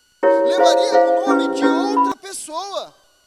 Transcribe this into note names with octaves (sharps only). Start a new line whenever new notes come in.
E4 G4 A#4 C#5
E4 G#4 C5 F5
E4 G#4 C5 F5
C#4 E4 G4 B4
C#4 E4 G4 B4
B5